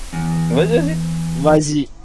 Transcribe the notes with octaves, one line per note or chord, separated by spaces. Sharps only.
E2